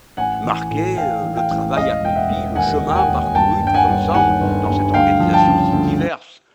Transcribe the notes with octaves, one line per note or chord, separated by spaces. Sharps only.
A1 F#5 G#5
E3
A2
A2 F5 G5
E3
F5 G5
A1
E1 D#5 F5
E1 G5
E5 F#5
E1
D#2 F#5 G#5
D#2
G5
F#5 G#5
D#2
G1 G5 A5
G2 G5
F#5 G#5
G1
D#3 F#5 G#5
G1
G2
D2 F5 G5
F3
G5 A5
C#3
D2